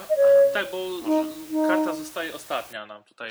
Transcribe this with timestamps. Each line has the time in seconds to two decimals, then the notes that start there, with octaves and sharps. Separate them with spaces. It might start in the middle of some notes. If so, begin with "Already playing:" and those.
0.09 D#5
0.15 C#5
1.05 D#4
1.50 D#4